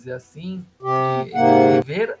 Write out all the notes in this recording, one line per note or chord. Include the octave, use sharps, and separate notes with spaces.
C3 G4
G#2 C3 A#3 F#5